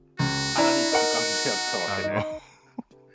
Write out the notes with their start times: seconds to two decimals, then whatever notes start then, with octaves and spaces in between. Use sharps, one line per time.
0.19 C#2 F#4
0.57 D4 E4 A#5
0.92 D#4 A#4 F#5
2.04 D#4